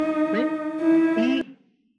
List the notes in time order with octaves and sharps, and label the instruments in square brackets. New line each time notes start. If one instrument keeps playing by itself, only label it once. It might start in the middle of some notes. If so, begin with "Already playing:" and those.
Already playing: [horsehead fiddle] D#4
E4